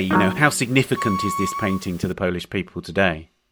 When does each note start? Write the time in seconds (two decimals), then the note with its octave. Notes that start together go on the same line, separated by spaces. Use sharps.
0.11 F#3 A#3 D#4
0.96 C#6